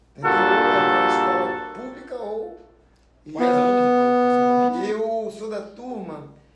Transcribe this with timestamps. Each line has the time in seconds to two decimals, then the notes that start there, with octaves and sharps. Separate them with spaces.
0.24 G2 A#2 F#4 A4
3.40 B3